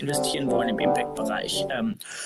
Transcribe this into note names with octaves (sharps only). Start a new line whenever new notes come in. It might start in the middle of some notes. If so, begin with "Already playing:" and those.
D3 G3 C4
B2 G3 C4 F4
D3 G3 B3 D#4 G4
F3 A3 C#4
F#2 D3 G3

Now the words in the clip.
investieren wollen im Impact-Bereich. Ähm,